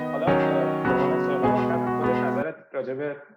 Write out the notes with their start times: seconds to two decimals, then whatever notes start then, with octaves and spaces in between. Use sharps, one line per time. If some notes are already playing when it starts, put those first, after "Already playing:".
Already playing: D#3 B3 D#5
0.27 D#3 F#3 C#4
0.85 C#3 F#3 B3 F#4
1.43 B2 G#3 B3 G#4
1.57 F#4
1.72 G#4
1.87 F#4
2.02 B2 G#3 B3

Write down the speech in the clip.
حالا به عنوان سوال آخر خودت نظرت راجع به